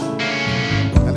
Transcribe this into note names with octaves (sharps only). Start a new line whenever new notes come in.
A#3 C#4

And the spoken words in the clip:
ela